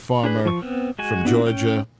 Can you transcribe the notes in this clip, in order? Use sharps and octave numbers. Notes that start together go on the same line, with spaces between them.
D4 G#4 B4
F3 C#6
B3 C4
G#3 F#4 G#5
B3 D4 E4 F#4
C#4 G5